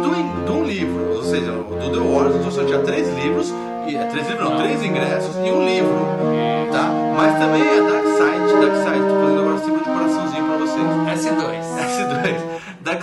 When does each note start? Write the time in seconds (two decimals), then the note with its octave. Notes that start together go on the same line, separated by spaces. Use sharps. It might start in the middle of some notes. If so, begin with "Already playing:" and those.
Already playing: F3
0.29 F2
0.74 F2
1.19 F2
1.65 F2
2.11 C#3
2.57 F2
3.02 F3
3.48 A#3
3.93 A#3
4.39 D#3
4.85 F#3
5.30 F#3
5.76 D#3
6.22 A#3
6.67 D#3
7.13 D#4
7.59 G#4
8.04 D#4
8.50 G3
8.96 D#4
9.41 D#4
9.87 C4
10.32 D#4
10.78 E3
11.24 E3
11.70 B3
12.15 E3